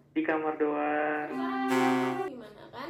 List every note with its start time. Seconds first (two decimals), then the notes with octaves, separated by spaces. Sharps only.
1.31 C4 G4
1.70 C3 F#4